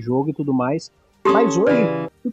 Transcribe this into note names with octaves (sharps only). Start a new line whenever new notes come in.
C#4 G4 A4 C6 D#6
C#3 E3 B4 D5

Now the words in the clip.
jogo e tudo mais. Mas hoje eu